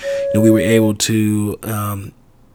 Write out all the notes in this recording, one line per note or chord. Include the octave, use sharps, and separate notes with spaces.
C#5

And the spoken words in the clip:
You know, we were able to, um,